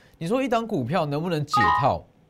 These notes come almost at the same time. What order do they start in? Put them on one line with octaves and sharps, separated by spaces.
D#6 G#5 A#6 C6 B5